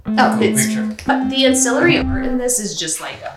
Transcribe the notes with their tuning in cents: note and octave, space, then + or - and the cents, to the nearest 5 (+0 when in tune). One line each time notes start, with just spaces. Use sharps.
A3 -25
C4 +0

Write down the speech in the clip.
Oh, Cool it's picture. But the ancillary art in this is just like